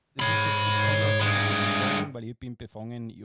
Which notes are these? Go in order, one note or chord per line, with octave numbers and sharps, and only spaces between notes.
G#2 C#5 B5
G2 G#3